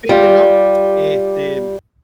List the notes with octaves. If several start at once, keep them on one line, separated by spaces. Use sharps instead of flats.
G3 F4 G4